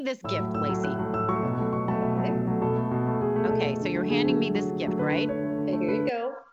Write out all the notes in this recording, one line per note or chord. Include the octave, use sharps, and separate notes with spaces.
A2 E6
F#3 A3
A2 E6
F#3 A3
A2 F#6
F#3 A3
A2 E6
F#3 A3 C#6
B2
F#3 A3
B2 C#6
F#3 A3 A5
B2 E5
F#3 A3
B2
F#3 A3
B2 A4
A3
B2
A3
B2 G#4
A3
B2 A4
A3
D3
F#3 A3
D3 G#4
F#3 A3
D3
F#3 A3
D3
F#3 A3
D3 B4
A3
D3 C#5
A3
D3
A3
D3 B4